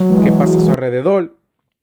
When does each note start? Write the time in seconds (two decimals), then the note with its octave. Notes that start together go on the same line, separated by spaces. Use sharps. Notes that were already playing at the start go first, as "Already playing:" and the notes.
Already playing: F#3
0.09 E3 G#3
0.27 F#3